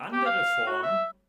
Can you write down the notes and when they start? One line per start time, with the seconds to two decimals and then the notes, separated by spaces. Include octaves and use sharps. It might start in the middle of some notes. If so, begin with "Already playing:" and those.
0.13 G4
0.25 F5
0.67 F#4
0.83 E5